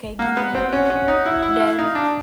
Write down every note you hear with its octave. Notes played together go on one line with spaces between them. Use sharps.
A#3 F#5
B3
C4 F#5
C#4
C#4
D#4
E4
E4
E4 F5
D#4
D4